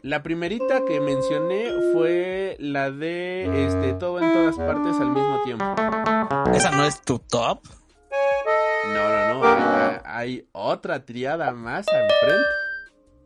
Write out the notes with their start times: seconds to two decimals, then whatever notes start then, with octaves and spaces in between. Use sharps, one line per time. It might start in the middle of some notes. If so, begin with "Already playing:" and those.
0.60 C#4 C5
1.66 F4 D#5
3.41 F#2
4.21 E4
4.56 E2
4.73 D4
5.15 G#4
5.60 G3
5.77 A3
5.92 A3
6.06 A3
6.31 C#3
6.46 B1
6.60 G5
6.72 G4
8.12 C#5 G#5
8.46 A4 D#5
9.42 D3 A#3 B3 G4 A#4 D6
9.56 G2 B2 A#3 C4 C#4 F#4
11.88 D#5
12.10 D5
12.30 G6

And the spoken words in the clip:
La primerita que mencioné fue la de este todo en todas partes al mismo tiempo. ¿Esa no es tu top? No, no, no, hay, hay, hay otra triada más enfrente.